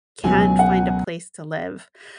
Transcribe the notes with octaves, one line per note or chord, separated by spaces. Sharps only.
C#2 B2 F#3 G#5
F#5